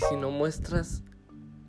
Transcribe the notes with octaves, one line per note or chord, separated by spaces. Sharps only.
A#4 C#5 D#5 G5 C#6